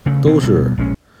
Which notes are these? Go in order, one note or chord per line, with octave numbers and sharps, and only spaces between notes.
C#3 A3
B2 E3 C4
B2 G3
A#1 G#3 C#4